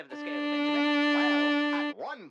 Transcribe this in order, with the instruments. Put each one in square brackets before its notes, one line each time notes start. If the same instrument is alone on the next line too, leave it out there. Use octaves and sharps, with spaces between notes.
[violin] D4